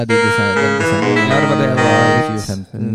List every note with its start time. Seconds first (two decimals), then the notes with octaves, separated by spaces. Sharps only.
0.10 A#3
0.56 C#3
0.80 E3
1.02 G#2
1.16 E4
1.30 D#3
1.77 D#3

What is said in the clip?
av de dese, den desembermåneden Ja, det var det jeg var eh, i 2015.